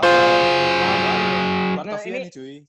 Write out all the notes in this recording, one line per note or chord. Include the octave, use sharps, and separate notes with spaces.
F#3 F4 G#4 C5